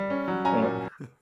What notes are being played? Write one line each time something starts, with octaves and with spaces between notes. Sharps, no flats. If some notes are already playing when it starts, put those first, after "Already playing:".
Already playing: G3
C#4
F#3
C#4 G#5 A#5
A#2